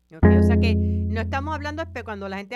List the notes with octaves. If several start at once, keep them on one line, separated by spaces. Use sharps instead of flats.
F2 G#3